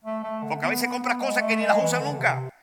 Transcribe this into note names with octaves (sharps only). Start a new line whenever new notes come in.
A3
A3
D3
B3
B3
B3
G#3
A3
G#3
E3
D3
D3
C3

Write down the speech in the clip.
Porque a veces compras cosas que ni las usas nunca.